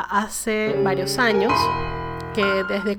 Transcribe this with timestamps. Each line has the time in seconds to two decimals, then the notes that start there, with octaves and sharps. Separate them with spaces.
0.67 C#3 G3
1.30 A#4 G#5
1.49 E1 B5 C6 D#7
2.40 C6 F6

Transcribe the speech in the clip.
hace varios años. Que desde